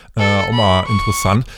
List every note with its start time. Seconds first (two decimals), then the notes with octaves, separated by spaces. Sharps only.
0.19 A4
0.53 B5
0.87 C#6